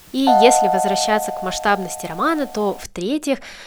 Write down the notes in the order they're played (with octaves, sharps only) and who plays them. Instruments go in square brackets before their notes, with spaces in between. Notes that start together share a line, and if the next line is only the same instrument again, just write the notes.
[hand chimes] D#5 F5 F#5 A5